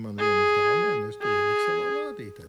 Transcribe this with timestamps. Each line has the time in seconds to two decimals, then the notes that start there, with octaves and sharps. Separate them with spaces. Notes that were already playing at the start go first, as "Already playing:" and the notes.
0.19 G#4
1.22 G#4